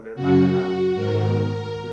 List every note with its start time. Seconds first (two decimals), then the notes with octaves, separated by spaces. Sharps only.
0.15 F#2 C#3 F#4
0.94 G#2 D#3 A#4